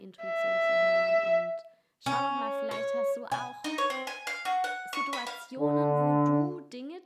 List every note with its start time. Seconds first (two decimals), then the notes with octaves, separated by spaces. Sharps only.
0.24 E5
2.06 C#4
2.71 C#5
3.32 G#5
3.64 D#4
3.78 C#5
3.90 C4
4.07 G#5
4.27 F5
4.45 F#4
4.64 F#5
4.93 C#6
5.13 B5
5.27 F5
5.59 D3